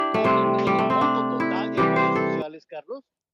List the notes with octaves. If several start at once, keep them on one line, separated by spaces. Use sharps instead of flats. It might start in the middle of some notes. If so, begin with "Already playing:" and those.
Already playing: D4 E4 G4
A3
C3 G3 C4
G3
A3
C4
D4
E4
C3 E3 G3 G4
C5
A4